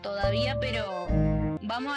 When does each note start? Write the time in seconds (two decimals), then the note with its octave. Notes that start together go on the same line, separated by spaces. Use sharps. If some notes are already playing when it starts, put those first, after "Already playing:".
0.23 C#2 A2 D5
1.08 A1 D#3 G#3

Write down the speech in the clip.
todavía, pero vamos